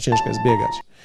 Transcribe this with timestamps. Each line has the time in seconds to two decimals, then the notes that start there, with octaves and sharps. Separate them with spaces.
0.12 A5
0.48 A#5